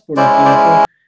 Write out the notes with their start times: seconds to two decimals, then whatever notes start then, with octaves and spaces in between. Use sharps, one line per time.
0.16 G#3 C#4 E4 C5 D5
0.45 C5 D5